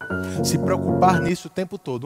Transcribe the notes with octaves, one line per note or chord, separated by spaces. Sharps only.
F#6
F#2 F6
C#3 F3 A#3
F#2
C#3 F3 A#3
F#6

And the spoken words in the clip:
Se preocupar nisso o tempo todo.